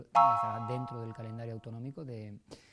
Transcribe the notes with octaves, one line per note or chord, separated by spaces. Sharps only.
F5 G#5 A#5 C#6 E6